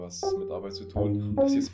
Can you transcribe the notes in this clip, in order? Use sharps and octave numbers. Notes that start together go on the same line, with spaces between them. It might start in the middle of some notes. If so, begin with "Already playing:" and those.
G4
G#2
C#4